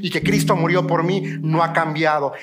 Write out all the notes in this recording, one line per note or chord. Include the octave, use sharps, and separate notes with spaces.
D#3 G3 C4 C#4